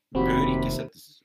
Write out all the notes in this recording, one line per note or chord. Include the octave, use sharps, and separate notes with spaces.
F1 D#2 C3 C4 F#4 G4 B5